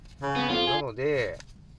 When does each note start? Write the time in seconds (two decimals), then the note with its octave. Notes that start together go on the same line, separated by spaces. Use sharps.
0.22 C#3
0.36 B3
0.50 F2 F4
0.66 G#4